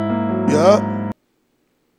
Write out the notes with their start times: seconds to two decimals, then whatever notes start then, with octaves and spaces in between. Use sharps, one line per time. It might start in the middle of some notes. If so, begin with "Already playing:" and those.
Already playing: G#2 E4
0.10 A#3
0.29 F#3
0.48 G#2